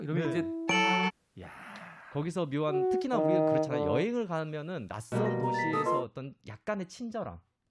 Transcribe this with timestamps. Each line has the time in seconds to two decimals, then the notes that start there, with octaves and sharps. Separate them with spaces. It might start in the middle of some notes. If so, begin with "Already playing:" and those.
0.25 E4
0.69 F#3 A4 D7 F#7
2.69 F#4
3.13 D#3
3.70 D3
5.12 B2 G3 A#3
5.24 F#4 A#6
5.43 A#5
5.54 A6 B6
5.73 A#3 A4 D#6
5.85 F4 B4 D#5 C6